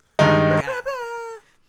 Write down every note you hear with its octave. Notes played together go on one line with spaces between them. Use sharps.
G2 D#3 G#3 D#4